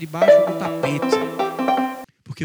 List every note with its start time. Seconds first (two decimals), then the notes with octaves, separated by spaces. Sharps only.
0.22 E5
0.28 E3 D5
0.47 E3
0.65 E3
0.83 E3 C5
1.02 C4
1.12 A4
1.21 E3
1.39 E3 G4
1.59 C4
1.68 G5
1.77 C4